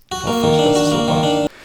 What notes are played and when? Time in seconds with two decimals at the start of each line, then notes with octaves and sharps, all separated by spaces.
0.12 F#4
0.27 A#3
0.43 D#3
0.59 D4
0.76 F#4
0.92 A#3
1.08 D#3
1.23 D4